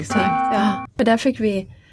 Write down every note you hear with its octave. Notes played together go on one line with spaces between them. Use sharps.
A#3 C4 G5 C#6 F#6 D7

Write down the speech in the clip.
Exakt. Ja. För där fick vi